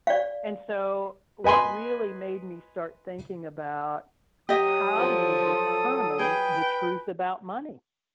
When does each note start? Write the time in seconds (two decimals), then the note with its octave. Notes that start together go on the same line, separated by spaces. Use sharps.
0.07 D5 F5
1.44 B4 D#5 G#5 B5 C6
4.49 F#3 G4 D#5 D#6
4.96 F3 A4
6.19 G#4 B4 G5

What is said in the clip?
And so, what really made me start thinking about how do you determine the truth about money?